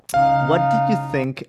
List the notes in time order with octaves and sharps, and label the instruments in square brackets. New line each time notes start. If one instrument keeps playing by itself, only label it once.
[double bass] C#3 D#4 [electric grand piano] F5